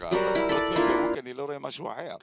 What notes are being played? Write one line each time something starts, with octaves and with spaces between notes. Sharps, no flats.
F#3 G3 F#4 A#4
E4
A4 D5
A#3 D4 E4 F4